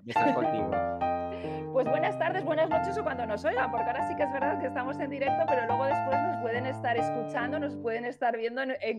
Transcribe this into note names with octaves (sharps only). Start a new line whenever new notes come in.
D#3 F5 A5
D#5 G5
F2
D5 F5
F2 D#5 G5
D#3
C3 D#5 G5
D#3
F2 F5 A5
F2
D3 G5 A#5
F5 A5
G2 F5 A5
G5 A#5
G2 F5 A5
D3
A2 D#5 G5
F5 A5
A2 G5 A#5
F5 A5
A2 F5 A5
A2
D3 D#5 G5
G2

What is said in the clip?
de estar contigo. Pues buenas tardes, buenas noches o cuando nos oigan, porque ahora sí que es verdad que estamos en directo, pero luego después nos pueden estar escuchando, nos pueden estar viendo en,